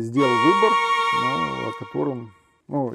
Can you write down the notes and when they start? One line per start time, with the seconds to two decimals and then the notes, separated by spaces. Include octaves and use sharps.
0.17 A#4 C#6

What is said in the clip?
сделал выбор, ну, о котором ну,